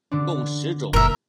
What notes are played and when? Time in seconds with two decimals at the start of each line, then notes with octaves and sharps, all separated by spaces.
0.11 D3 D4
0.93 F#1 A#2 A#4 E5